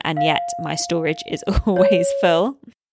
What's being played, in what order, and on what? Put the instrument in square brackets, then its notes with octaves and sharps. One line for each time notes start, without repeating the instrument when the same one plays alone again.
[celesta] F5
C#5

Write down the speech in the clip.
And yet my storage is always full